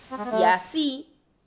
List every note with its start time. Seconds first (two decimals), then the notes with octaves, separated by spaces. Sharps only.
0.11 C4
0.18 G#3
0.24 B3
0.31 A3